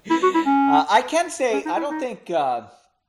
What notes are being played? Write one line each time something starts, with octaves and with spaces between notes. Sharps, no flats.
E4
F#4
E4
C#4
C#4
D#4
E4
D#4